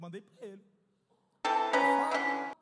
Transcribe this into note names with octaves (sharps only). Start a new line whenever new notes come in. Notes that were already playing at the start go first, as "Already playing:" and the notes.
E3 C4 A4 A5
C#4 B4 A#5
D3 E3 C#4